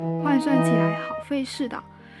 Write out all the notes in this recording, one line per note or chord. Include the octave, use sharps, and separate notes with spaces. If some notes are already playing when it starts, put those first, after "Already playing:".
Already playing: E3
D#4
E3 D#5